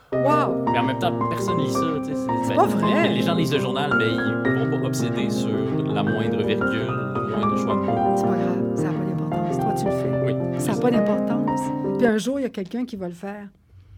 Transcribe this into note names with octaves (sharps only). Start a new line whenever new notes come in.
C3 D#5
A#3
C3
A#2 A#5
A#2
A#2
A#2 C6
G3
C6
C4
C4 D6
C4
C4
A#2 A#5
A#2
G#3
G#3 C6
A#2
C4
C3
G3
C4
A#2 F6
C4
G#6
A#2
C3 A#6
D#3
C3
A#2
G#3
C4
C3
D#3
G#3
A#2 G6
A#3
G3
C4 F6
C3
D#6
G3
A#2 D#6
G#3
D6
C4
G3 C6
A#2 F5
G5
G3
A#2 F5
C4
A#2
D#3
A#3
D#3
F3 F5
C3
G5
C3
C3 D5
C3
D5
C3
F3
D3
A#3
G#3 D#5
C4
D3
C4 A#5
D3
G3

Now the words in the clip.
Wow! Mais en même temps, personne lit ça. C'est ben, pas vrai. Les, gens lisent le journal, mais ils, ils vont pas obséder sur la moindre virgule, le moindre choix de mots. C'est pas grave. Ça n'a pas d'importance. Toi, tu le fais. Oui. Ça n'a pas d'importance. Puis un jour, il y a quelqu'un qui va le faire.